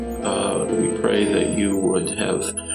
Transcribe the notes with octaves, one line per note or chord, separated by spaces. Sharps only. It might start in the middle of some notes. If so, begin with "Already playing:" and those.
Already playing: F3 A#3
C4
A#3
F3 A3
D#4